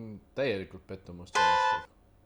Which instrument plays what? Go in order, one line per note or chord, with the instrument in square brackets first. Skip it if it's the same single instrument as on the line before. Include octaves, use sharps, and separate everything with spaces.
[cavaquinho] B4 C5 [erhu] A5